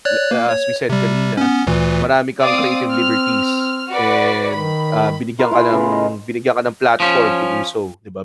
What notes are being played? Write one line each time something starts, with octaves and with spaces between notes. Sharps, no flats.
C#5 D5 F#6
A#3
C#5
C3 G3
B3 C#4
D2 A#2 E3
C4 D5 F5 D#6
F6
F#4 B4 D5
D#3 B5
F4 A#4 B4 F5
E4 F4 G#4
C#3 B3 A#4
D#5
F3 C#4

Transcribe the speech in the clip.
as we said kanina marami kang creative liberties and ah, binigyan ka ng binigyan ka ng platform to do so, 'di ba?